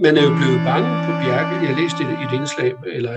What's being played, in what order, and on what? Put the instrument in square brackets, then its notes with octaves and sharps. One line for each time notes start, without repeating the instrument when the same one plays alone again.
[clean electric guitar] E3 [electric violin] C#4 D5 [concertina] D4